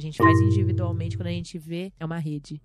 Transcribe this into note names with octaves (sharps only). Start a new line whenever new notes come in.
G2 A#2 E4 C6 A#6